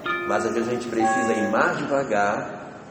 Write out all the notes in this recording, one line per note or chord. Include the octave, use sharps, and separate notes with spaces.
F4 D#6 F6 A6 D7
C#5 G5 C#6